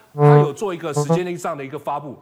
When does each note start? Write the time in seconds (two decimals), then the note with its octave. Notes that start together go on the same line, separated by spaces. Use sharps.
0.17 D3
0.96 D3
1.09 E3